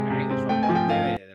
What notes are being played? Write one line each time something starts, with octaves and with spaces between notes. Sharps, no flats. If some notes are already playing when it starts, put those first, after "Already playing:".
Already playing: C3 G#3 G#5
C3
C4
A3 G5
G#5
F3
G5
A3 F5